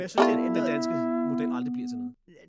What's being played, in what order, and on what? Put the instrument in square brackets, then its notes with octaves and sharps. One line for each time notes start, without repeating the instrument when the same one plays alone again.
[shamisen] G3 A3 F4 [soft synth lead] B3 [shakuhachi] E4